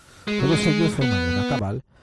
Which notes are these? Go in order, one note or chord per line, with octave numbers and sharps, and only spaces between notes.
G#3
F#3
G#3
B3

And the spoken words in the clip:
todos ellos forman una cabal